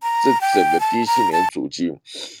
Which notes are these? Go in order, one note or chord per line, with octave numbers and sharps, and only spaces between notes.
A#5
G5
A5
A#5
A5